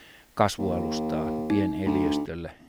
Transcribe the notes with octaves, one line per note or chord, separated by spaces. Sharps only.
D#2
D#4
D2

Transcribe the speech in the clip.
kasvualustaa pieneliöstölle